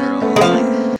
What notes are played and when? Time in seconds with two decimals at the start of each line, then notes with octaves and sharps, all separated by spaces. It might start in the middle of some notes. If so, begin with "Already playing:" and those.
Already playing: B3 C#4
0.22 A3 B3
0.36 G#3
0.41 F3
0.51 A#3 C4